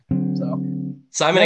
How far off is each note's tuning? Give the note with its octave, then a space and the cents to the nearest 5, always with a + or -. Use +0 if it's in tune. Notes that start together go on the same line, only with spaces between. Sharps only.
D3 -25 F#3 +0 C4 +0